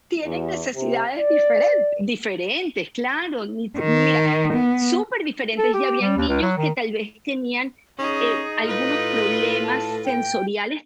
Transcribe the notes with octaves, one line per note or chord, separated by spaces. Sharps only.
E2
C3
D5
D#3
B3
A4
G4
G3
D#2
C#2
F#3
D#3
C#4 D#4 G#4
A2 F4 B4
A5
G5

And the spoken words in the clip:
tienen necesidades diferentes. Diferentes, claro. Mira, súper diferentes. Ya habían niños que tal vez tenían eh, algunos problemas sensoriales,